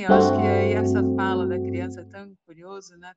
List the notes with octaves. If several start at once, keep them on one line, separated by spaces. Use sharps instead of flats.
G2 A3 C4 F#4